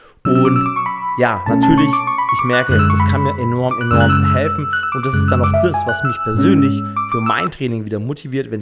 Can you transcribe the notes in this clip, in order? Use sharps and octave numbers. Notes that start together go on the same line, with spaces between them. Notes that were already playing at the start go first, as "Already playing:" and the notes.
B2 F#3 C#4 E6
E6
D6
E6
D6
C#6
B5
B2 A3 C#4 A5
A5
C#6
D6
C#6
B5
C#6
D6
F#6
F#2 D3 G#3 F#6
E6
C#6
B5
D6
F#6
F#2 C#3 G#3 E6
F#6
E6
F#6
E6
D6
D6
F#2 C#3 G#3 F#6
E6
D6
E5
G#5
F#6
E6
G#2 G#3 C#4
D6
D6
E6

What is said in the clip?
Und ja, natürlich, ich merke, das kann mir enorm, enorm helfen. Und das ist dann auch das, was mich persönlich für mein Training wieder motiviert, wenn